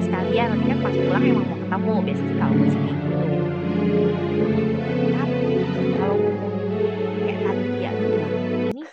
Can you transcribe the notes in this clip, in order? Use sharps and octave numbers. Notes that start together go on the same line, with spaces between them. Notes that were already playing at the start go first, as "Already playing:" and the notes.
Already playing: F#2 C#3 F3 A3 A4
B3 B4
F#3 F#4
G#2 F#3
A3
C#3 C#4
D3 D4
F#2 D3 F3 D4
F3 F4
G#3 G#4
F2 C#3 F3 A3 A4
B3 B4
A3 A4
F#3 F#4
G#2 F#3 G#3 G#4
G#3 G#4
A3 A4
G#2 F#3 B3 B4
A3 A4